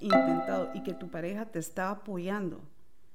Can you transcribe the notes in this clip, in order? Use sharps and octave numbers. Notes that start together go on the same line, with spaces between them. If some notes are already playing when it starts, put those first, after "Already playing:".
C4 E5 E6